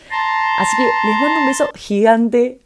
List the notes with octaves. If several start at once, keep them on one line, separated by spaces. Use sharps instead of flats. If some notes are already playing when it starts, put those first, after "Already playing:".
A5 A#5 C6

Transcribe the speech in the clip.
Así que les mando un beso gigante.